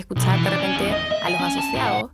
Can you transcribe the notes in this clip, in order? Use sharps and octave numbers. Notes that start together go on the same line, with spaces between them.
B1
E3
D4
C#4
E2
D#5
E5
G#5
C#4
A5
A2
F#5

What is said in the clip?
escuchar de repente a los asociados,